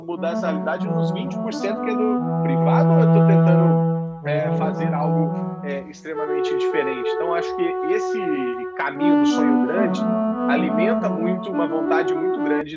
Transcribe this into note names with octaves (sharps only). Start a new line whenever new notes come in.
F#3
A3
F#3
F#3
E3
F#3
F#3
A3
D4
B3
A3
B3
E3
D3
E3
F#3
E3
E3
F#3
A4
F#4
F#4
A4
F#4
A4
F#4
D4
B3
B3
A3
F#3
A3
B3
F#3
A3
F#3
A3
D4
E4
F#4
F#4
E4
F#4
D4